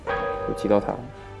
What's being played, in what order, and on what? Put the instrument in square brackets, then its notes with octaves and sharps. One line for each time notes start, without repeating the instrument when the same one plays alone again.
[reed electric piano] A#4 B4 C#5 G5 D#6 G#6